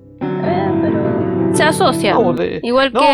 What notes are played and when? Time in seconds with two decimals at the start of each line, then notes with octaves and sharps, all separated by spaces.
0.21 D3 F#3 C4
0.44 G2
0.55 E4
0.66 A2
0.88 A2 C3 A3
1.05 G2 B2
1.20 B2 D3 F#3
1.37 C3 E3
1.54 B2 D3 A4
1.87 E4
2.20 B2 B3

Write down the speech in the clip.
Eh, pero se asocia. No, de- Igual No, que...